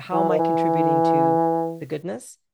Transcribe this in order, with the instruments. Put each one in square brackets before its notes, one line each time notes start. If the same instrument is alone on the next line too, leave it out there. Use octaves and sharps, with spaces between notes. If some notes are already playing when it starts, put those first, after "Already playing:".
[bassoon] E3
D#3
E3